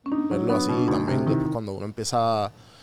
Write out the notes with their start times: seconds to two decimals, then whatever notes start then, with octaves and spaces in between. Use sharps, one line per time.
0.06 C#4
0.12 D4 D#4
0.31 F#3
0.49 B3 D4
0.69 B2
0.78 D4
0.88 D2 D#4
1.08 C3
1.26 D#3 E4